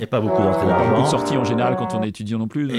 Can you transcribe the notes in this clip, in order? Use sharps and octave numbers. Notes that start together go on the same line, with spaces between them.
E3 F#3
G#1 C#2 F3 C#4 G4 A#4
A#1 G#2 C3 D4 A#4
F#3